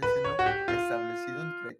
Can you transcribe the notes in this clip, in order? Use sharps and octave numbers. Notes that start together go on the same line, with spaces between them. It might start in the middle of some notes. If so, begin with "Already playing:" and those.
B4
C#5
F#4
G4
F4